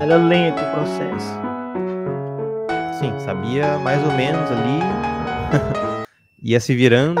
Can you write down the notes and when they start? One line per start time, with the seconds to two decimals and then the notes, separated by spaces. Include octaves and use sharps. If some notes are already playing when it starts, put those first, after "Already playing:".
Already playing: A3 G#5
0.10 F#5
0.18 E3
0.34 F#5
0.50 C#4
0.57 E5
0.81 F#3
1.12 G#2
1.43 B3
1.75 F#3
2.06 C#3
2.38 A3
2.68 E3 F#5
3.01 C#3
3.32 F#2
3.62 F#3 G#5
3.86 F#5
3.94 C#3
4.10 F#5
4.26 C#4
4.34 D#5
4.57 C#3 F#5
4.81 G#5
4.89 D#2
5.04 G#5
5.19 E1
5.27 F#5
5.51 G#3 E5
5.75 D#5
5.82 A2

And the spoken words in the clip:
Era lento o processo. Sim, sabia mais ou menos ali, ia se virando.